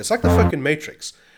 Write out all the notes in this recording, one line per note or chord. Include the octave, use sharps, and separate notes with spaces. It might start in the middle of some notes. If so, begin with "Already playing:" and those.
F2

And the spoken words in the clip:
It's like the fucking Matrix.